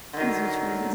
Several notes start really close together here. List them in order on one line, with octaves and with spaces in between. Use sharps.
D3 D#3 F#3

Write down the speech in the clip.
звичайно, з